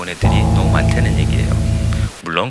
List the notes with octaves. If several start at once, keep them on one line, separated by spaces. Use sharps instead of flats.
G#1 D#2 A2 E3